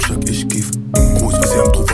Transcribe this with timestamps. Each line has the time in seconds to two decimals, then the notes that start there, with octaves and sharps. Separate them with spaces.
0.15 A#2 G#3 C#4
0.94 B2 G#3 C#4 D#5
1.34 D#5
1.42 C#5
1.51 B4
1.59 C#5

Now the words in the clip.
chaque et je kiffe. Grosse me trouve